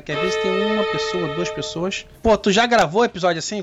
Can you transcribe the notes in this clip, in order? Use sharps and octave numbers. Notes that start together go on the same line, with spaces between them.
A4 D#5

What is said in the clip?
Que às vezes tem uma pessoa, duas pessoas. Pô, tu já gravou episódio assim?